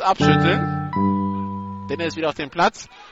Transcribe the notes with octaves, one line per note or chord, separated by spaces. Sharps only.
F#2 D3 G5 E6 A6
G2 B5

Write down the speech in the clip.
abschütteln. Denn er ist wieder auf dem Platz.